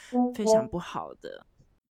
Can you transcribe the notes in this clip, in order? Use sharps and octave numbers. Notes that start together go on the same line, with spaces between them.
B3
A3